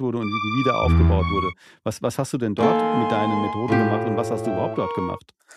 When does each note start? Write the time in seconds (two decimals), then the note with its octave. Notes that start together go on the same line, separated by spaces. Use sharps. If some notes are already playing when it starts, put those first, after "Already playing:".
0.19 D6
0.81 E2
1.17 C#6
2.58 D#3 A#3 A4 G#5 C6
3.68 A2 F4 G4
4.44 E5 G5
4.76 A#4 C#6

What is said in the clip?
wurde und wieder aufgebaut wurde. Was, was hast du denn dort mit deinen Methoden gemacht und was hast du überhaupt dort gemacht?